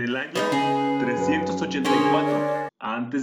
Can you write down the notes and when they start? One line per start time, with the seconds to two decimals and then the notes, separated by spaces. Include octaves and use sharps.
0.35 B3 C#4 D#4 B4
0.52 C#3 G#4
1.16 F#2
1.85 D3 C#4 G#4 A#4 C5
2.26 D5